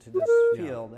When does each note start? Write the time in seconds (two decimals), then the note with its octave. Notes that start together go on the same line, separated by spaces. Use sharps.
0.14 F#4
0.21 E5
0.27 A#4